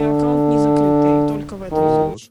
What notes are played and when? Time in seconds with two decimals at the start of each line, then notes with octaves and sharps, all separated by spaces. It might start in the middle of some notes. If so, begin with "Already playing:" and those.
Already playing: D3
1.72 D#3